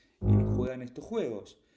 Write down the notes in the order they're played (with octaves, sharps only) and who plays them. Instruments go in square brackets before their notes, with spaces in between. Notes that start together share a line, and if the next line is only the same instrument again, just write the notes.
[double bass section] G#1